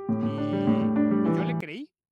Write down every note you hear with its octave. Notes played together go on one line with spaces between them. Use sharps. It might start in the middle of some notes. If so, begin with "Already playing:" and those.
Already playing: G4
A2
A2
D4
G3
A2
A2
D4
G3
E3
E3